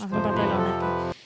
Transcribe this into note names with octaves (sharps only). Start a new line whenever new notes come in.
F2 C3 F3 C5
C5
B4
A4
B4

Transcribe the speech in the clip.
Un papelillos. papelón aquí.